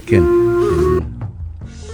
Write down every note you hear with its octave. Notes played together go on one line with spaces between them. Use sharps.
F4
G#4
F#4
F4
F#4